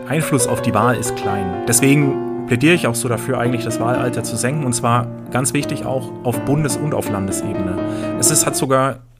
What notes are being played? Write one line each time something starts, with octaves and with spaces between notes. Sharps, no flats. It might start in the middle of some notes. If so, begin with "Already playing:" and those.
Already playing: B2 C5
B2 C#5
B4
C5
B2 C#5
B4
B2
G4
G4
B2 F#4
F4
B2
F4
B2 F4
B2
A#2
F3
A#2 E4
D#4
F3
D4
A#2
F3
A#2
F3
A2 D#4
F3
A2 D4
F3 D4
A2 D4
E4
F3
D#4
A2 D#4
D#4
F3
E4
F4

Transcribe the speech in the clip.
Einfluss auf die Wahl ist klein. Deswegen plädiere ich auch so dafür, eigentlich das Wahlalter zu senken. Und zwar ganz wichtig auch auf Bundes- und auf Landesebene. Es ist, hat sogar,